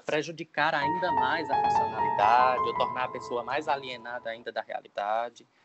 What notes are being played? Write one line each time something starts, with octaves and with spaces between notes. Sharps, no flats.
A#5
A#5
A5
G#5
G#5
A5
A#5
B5
C6
C6
B5